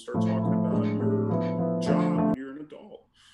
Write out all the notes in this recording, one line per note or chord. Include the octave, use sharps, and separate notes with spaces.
A2 F3 A3 E4
A2 F3 A3 E4
A2 G#3 D4
A2 G#3 D4
F3 B3 E4
F3 B3 E4
D3 F3 A3
D3 F3 A3